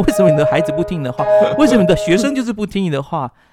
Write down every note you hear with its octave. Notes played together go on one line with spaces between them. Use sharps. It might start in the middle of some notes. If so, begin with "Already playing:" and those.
Already playing: C#3 G#3
D#5 G#5
B2 G#3
B2 G#3 D#5 G#5
G#3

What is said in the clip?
为什么你的孩子不听的话？为什么你的学生就是不听你的话？